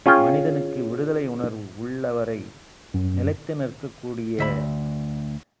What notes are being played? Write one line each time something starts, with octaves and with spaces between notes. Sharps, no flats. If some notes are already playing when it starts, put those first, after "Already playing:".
C#4 F4 G#4 G5
F#2
D2 E5 B5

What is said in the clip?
மனிதனுக்கு விடுதலை உணர்வு உள்ளவரை நிலைத்து நிற்கக்கூடிய